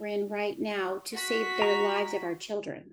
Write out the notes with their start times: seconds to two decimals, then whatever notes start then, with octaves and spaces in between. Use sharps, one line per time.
1.14 F#4 B6
1.62 A#5 C#6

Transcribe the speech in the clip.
we're in right now to save their lives of our children,